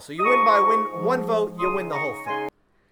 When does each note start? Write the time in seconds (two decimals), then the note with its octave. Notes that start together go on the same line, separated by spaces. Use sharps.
0.19 D#6
0.23 G#2 F3 G#3 A#5 C#6
0.91 G#2 F3 G#3
1.58 C#3 G#3 D#4 C6 D#6
1.92 A#5 C#6
2.26 C#3 G#3 D#4 G#5 C6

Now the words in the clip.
So you win by win one vote, you win the whole thing.